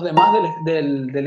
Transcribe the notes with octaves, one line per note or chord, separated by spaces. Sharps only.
A#5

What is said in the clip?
demás del, del, del